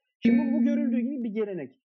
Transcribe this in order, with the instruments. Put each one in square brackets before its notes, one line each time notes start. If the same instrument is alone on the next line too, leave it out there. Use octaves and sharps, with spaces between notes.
[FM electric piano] A#3